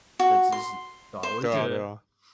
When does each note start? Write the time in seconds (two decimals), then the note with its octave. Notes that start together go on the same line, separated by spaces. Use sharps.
0.19 F#4
0.52 C6
1.23 C5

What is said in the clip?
的知识。对吧？我就觉得